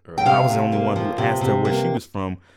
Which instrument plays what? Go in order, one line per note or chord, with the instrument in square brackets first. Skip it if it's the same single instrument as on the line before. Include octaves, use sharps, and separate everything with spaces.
[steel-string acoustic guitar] G5
C3 F5
C3
A#3
F3
C3
C3
A#3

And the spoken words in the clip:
Right. I was the only one who asked her where she was from,